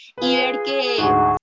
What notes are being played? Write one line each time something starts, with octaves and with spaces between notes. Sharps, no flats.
F4 G#4 B4
D2 G#2 F#4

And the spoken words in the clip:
Y ver que